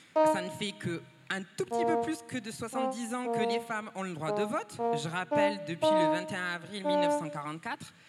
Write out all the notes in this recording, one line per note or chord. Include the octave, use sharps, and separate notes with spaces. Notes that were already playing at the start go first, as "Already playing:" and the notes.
D#4
A#3
C4
A#3
G#3
A#3
D4
D#4
D4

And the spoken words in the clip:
Ça ne fait que un tout petit peu plus que de 70 ans que les femmes ont le droit de vote. Je rappelle, depuis le 21 avril 1944,